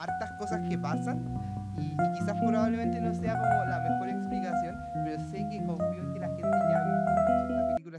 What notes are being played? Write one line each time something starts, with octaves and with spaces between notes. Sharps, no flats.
F2 F#5
F2
F3
B2
B3
B1
G2
G2
D3
F3 F5
G#2
A#3
F2
F3
F3
B2
F#5
F5
E2 F#5
B2
B3
G3
B3
D2 F5
D2
D#3
E2
G#3
F3
F#2 D#5
C#3
F#2
G3 E5
F5
E3 E5
F#5
G3
D#2 F5
E5
B3 F5
B3